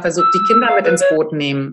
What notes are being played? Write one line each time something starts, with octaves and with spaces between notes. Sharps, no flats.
E6
F5
B4
C#5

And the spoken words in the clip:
versucht, die Kinder mit ins Boot nehmen.